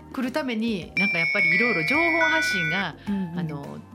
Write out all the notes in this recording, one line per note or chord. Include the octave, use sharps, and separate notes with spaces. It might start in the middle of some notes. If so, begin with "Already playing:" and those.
D7
C#7
C#7
B6
D7
F#6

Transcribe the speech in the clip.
くるためになんかやっぱりいろいろ情報発信が、あの